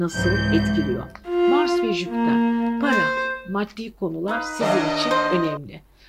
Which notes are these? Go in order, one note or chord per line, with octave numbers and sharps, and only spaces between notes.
C2 G#2 E3 F#3 G6
F4
A#3
C5
D#4 B4 F5
D#2 A3 D4 D#5
C5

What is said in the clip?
nasıl etkiliyor? Mars ve Jüpiter, para, maddi konular sizin için önemli.